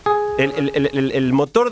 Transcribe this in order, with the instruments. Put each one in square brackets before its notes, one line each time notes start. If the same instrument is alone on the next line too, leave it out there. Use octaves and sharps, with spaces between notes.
[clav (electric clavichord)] G#4